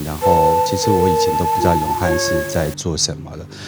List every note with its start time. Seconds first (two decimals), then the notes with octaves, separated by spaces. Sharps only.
0.22 B4 A5
0.83 A#4 A5
1.59 F4
2.03 C#5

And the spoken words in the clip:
然后其实我以前都不知道永汉是在做什么的，